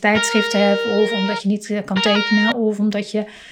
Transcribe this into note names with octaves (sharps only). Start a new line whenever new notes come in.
A#4
A#4
G#4
A#4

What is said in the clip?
tijdschriften hebt, of omdat je niet eh, kan tekenen, of omdat je